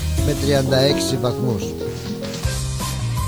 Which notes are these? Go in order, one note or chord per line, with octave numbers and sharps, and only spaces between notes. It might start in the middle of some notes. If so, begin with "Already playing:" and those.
C#3 E4
G#3
F#2 G#4
F#4
F#2 E4
F#4
C#3
G#4
G#3
A#4
E2 A#4
G#4
B2 A#4
E1
C#5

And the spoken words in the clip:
Με 36 βαθμούς